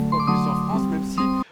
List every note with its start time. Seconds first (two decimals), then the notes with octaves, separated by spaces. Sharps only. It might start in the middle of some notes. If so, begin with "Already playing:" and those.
Already playing: D3 F#3 A3
0.12 C6
0.20 D6
0.27 D3 F#3 A3 C6 D#6
0.73 G3 C4
1.18 G3 C4 C6 D#6